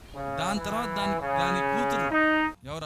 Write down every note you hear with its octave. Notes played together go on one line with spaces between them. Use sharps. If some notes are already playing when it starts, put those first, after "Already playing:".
C#3
E3
C#3
D#4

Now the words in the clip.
దాని తర్వాత దాని దాని కూతురు ఎవరు?